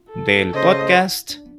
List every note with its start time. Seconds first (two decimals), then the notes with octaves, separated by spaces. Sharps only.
0.11 A4
0.54 C#3 C5 D#5